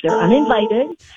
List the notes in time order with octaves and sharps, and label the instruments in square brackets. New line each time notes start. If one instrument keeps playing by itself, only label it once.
[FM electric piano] A3 A4 A#4